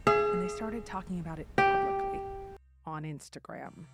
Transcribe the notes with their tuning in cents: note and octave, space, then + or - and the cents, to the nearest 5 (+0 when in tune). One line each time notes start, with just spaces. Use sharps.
G#4 +10 E5 +45
G4 +0 G5 +0